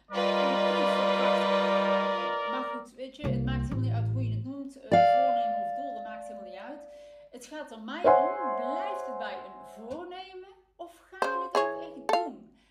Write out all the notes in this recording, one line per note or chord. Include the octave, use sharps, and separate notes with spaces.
G3 F4 A#4 B4 D5 D#5
C2 A#3
A1
D5 F5
C5 C#5 E5 F#5 G#5 C6
C#3 C5
E3 G#4 C#5
A4 F5